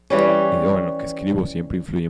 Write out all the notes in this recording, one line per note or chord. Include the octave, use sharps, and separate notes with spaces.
E3 G3 C#4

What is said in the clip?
eh, o en lo que escribo, siempre influye